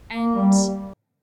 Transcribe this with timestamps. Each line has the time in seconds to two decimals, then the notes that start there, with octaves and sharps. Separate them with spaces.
0.13 A#3
0.35 G3